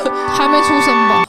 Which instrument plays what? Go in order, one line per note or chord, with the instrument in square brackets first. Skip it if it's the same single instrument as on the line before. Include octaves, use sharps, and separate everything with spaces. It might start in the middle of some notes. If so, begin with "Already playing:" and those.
Already playing: [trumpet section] B3 D4 G4
A5 C#6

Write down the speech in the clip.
还没出生吧？